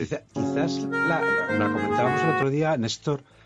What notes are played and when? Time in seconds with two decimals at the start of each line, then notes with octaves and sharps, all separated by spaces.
0.36 C#3 F#3 C#4
0.92 A#4
1.20 A#4
1.48 G#2 D#3 A#3 C5
1.62 C5
1.76 G#4
1.90 G#4
2.04 F#4